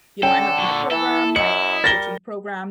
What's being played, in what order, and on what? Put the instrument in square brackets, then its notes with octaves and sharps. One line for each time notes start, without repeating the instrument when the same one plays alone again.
[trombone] D3 [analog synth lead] C#4 [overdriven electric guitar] A4 [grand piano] G5
[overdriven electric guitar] A#2 A4 [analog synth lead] C#6
[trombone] E3 [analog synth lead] E4 [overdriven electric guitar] A4
[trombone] F#2 [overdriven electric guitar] E4 [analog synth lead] D#5 [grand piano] C#7
[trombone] G3 [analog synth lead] A#4 [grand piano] A6 A#6 G7